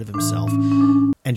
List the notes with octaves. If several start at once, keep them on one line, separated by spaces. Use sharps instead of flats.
A2 E3 D4
C#4
C#4
D4